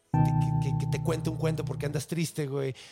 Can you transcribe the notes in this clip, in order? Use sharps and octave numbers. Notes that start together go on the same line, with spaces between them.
C#2 B2 D#3 G5 A5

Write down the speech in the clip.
que, que- que te cuente un cuento porque andas triste, güey,